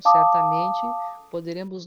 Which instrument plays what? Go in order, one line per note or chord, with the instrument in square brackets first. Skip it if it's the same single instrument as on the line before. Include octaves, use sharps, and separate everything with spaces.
[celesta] F5 A5 D6 D#6